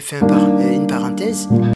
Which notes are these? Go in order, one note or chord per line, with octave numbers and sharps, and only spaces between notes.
D#3 G3 A#3 D4
A#2 G3 A#3 F4